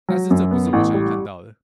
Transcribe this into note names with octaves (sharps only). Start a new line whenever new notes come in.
F#3
F#2
B3
A1
G3